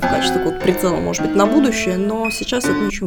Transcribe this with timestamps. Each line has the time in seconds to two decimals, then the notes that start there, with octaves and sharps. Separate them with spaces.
0.02 F2
0.23 F#4
0.60 G#1
1.18 D#3
1.45 A3
2.25 D#7
2.64 D3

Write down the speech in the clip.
в качестве какого-то прицела, может быть, на будущее, но сейчас это не очень